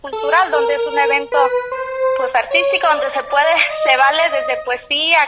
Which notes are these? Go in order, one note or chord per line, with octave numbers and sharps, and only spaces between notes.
A4
A#4
B4
C5
C#5
D5
D5
D#5